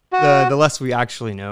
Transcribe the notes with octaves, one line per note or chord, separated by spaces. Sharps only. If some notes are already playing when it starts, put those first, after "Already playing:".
F#4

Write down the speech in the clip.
the the less we actually know.